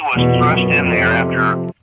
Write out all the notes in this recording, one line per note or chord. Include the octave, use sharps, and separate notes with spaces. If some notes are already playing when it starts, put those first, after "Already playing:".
E2 B2
F2
F#2 B2
F2
F#2
F2 C3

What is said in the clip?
was thrust in there after